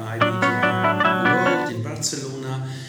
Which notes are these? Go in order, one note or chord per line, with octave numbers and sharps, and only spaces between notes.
F#3 D4 D5
B3 C#4 C#5
F#3 D4 D5
D4 E4 E5
D5
F#3 E4 E5
B3 D4 D5
C#4 D4 C#5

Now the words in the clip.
IBTM World in Barcelona,